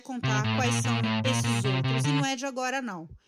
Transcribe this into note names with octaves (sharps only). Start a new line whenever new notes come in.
C3
A2
A#2
A#2
A2
A#2
A#2
C3
C3
D3